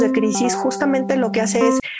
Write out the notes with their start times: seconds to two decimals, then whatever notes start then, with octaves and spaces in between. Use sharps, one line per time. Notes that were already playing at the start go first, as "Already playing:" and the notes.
Already playing: C4
0.35 G3
0.44 F#3
0.54 G3
1.61 C4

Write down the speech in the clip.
de crisis, justamente lo que hace es